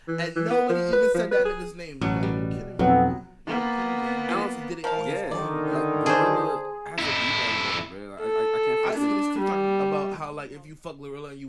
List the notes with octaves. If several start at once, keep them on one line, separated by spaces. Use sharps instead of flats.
E3
E3
B3
F3
B4
F3
B4
G#4
A1 B2 F#3 B3
G3
B1 F2 F#3 B3 C4
A#3 B3
F3 A#4 F5
D3 D#3 D#4 D5
D4 G#4 C5
F2 E4
A4
D4
G3